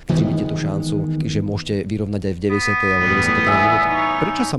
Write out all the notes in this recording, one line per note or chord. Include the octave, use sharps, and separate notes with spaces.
D#3 E3 G#3 B3
B3
E2 A2 G3
E5 G#5
D#4 C#5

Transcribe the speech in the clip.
tak vidíte tú šancu, že môžete vyrovnať aj v 90. alebo 91. minúte. Prečo sa